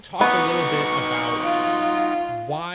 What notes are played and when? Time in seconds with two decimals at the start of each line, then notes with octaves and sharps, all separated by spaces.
0.21 B3 D#4 F#4 C#6
1.45 F4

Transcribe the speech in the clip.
talk a little bit about why